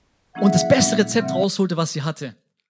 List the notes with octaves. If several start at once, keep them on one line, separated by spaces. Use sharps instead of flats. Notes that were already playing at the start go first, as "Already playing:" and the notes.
F3 A#3 C#4 E4 G#4 E5 F#5
A#2 G3 B3 D4
C#3 E3 G3 C4 E5 F#5